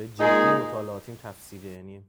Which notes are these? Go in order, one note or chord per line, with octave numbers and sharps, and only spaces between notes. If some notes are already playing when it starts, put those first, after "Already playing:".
A#2 G#3 D#4 G#4